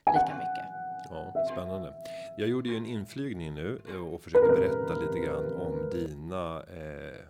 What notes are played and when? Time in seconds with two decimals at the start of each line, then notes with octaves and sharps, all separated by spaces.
0.07 G#5
0.15 F#5
1.35 E5
4.35 B4
4.42 A#4
4.49 B4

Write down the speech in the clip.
lika mycket. Ja, spännande. Jag gjorde ju en inflygning nu eh, och försökte berätta lite grann om dina eh,